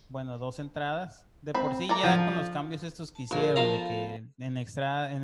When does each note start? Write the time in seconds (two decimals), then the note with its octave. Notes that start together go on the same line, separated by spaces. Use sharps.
1.54 C4 B5
1.89 A4 D5 A#5
2.03 F3
3.15 A5
3.31 A#1 G#4 A#4 D#5
3.56 F3 F5 A#5
3.74 B3 A4